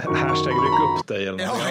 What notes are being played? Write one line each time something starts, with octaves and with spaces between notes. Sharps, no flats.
F#2 D#3 F#3 C#6
C#6
B5
C#6
B5
A#5